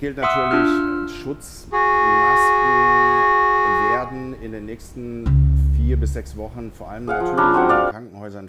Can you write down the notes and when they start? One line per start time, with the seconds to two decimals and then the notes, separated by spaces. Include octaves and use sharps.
0.22 E5 F#5 C6 D#6 E6
0.51 D4 F4 E6 F6
1.73 F#4 G#4
5.26 C#2 C#3
7.07 G#4 F5 F#5
7.20 F3
7.37 C#4 D4 A#5 B5
7.54 C4 F#4 F#5
7.69 D5 F5